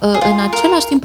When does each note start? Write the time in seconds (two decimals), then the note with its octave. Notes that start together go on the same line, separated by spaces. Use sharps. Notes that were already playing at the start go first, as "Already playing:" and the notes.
0.14 G#4
0.21 F4
0.53 A#4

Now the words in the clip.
ă, în același timp